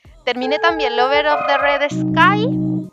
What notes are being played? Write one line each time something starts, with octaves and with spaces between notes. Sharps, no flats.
A4 G#5
D5 D#5 F5 F#5 C6 D#6
C3 F#3 D#4